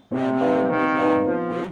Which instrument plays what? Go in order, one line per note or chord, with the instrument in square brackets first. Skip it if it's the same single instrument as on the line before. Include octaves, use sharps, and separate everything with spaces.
[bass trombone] C3 [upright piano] C4
[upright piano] D#4 B4 D5 F5
[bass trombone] D#3 [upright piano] C4
[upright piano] D#4 B4 D5 F5
[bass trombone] F3 [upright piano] B3